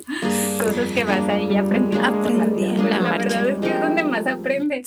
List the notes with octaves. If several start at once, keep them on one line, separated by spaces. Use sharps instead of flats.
G2 A#3 D4 G#4
F2
G2 A#3 D4 G#4
F3
G3
G#3
G#3 A#3 D4 G#4
G#3
G#3
G3
F3
G#3 A#3 D4 G#4
G3
G#3
G3
F3 G#3 C4 G4 A#4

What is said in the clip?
cosas que vas ahí aprendiendo, por la vida. Pero la, verdad es que es donde más aprendes.